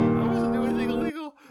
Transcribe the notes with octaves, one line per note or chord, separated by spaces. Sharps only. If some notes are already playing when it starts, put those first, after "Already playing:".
Already playing: G2 A#2 D#3 A#3
A#2